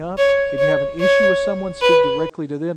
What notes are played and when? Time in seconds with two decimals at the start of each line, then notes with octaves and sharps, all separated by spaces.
0.18 C#5
0.58 C#5
1.00 C#5
1.81 B4